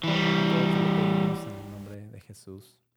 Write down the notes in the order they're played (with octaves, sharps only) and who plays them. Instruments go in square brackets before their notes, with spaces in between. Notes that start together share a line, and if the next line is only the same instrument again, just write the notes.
[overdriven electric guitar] E3 G3